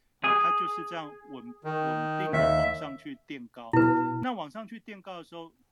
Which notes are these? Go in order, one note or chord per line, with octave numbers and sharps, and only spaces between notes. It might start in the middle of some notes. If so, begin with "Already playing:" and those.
G#4
D#3
D#2 E5
B2 E4 B4